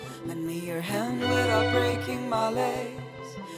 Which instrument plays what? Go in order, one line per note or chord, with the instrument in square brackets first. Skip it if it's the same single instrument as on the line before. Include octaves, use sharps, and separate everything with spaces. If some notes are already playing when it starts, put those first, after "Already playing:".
[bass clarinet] G2 [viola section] B4 F#5